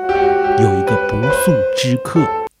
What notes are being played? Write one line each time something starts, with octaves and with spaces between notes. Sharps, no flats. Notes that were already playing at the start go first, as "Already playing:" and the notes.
Already playing: F#4
G4
F#4
G4
B4
B4
C5
A4